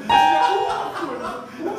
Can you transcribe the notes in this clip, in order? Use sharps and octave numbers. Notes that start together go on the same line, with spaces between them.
G5 G#5 A#5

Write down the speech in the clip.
Tinha uma coisa.